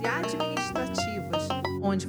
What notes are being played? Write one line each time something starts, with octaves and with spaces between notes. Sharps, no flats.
B4
A3
D#4
G4
E4
F5
D#4
C4
B5